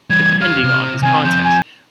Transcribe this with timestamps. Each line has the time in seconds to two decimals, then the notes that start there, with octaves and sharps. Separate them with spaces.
0.10 E3 G3 G#6
0.41 G4 F5 F6
0.64 C3
1.02 D#3 C4 G#5
1.24 F3 C4 G6
1.44 G#5